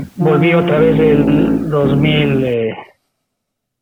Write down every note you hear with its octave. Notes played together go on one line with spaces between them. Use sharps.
F3
A1
D1
D2